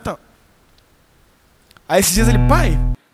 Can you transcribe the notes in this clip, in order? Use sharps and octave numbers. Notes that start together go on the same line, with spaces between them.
E1 B2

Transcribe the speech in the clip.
tal. Aí esses dias ele, pai,